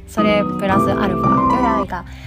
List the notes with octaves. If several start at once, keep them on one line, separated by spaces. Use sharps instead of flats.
D#3 F#3 B3 D#6
C3 E3 A3 D6
C3 E3 G3 D6
C6
B5
B5